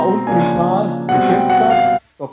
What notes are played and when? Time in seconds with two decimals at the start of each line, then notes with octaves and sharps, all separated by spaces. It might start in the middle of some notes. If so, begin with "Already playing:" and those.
Already playing: B2 G#3 C4 A#5
0.27 C#3 F3 A#3 D4 G#5
1.09 B2 G3 C4 F#5
1.29 G5
1.50 F#5
1.70 F5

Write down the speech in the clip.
unten im Tal gekämpft hat, doch